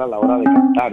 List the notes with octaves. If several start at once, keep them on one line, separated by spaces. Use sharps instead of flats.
C4
C#4
C4